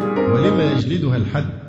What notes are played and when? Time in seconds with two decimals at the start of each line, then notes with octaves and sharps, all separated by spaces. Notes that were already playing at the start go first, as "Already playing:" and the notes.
Already playing: A#2 G3 D#4 G#4
0.16 C4 A#4
0.43 D#4